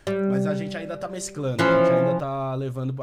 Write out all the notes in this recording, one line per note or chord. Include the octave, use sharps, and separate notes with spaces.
G3
E3 F3 C#4